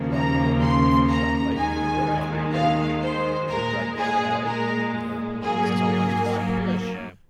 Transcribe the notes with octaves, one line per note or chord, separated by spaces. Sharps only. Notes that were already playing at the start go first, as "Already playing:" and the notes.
Already playing: D#2 C#3 F3 A#3
A#5
C6
A#5
D#2 D#3 G#3 G#5
F5
C5
A#2 G#3 A#4
G#4
A#4
G#2 F#3 A#3 G#4